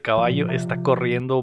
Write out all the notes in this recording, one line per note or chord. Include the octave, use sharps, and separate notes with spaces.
A#2 F3
C3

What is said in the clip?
caballo está corriendo